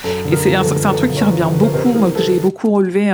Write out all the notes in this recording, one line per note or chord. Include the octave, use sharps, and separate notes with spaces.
F#2 A4
D3
G#4 A#4
F3
A4 B4
G1
F#2 A4 B4
D3
B4 C#5
F3
C5
G1 B4
A#4 C5
C3 A#4 C5
E3 G#4 A#4
G3 A4 B4